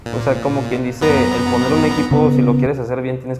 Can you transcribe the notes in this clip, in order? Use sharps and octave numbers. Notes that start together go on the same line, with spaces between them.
A#2
F#2 B3 A#5
C#3 B3